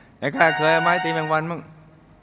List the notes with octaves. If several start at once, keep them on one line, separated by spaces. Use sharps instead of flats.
F#5 A#5 F#6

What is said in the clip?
แต่ข้าเคยเอาไม้ตีแมงวันมั้ง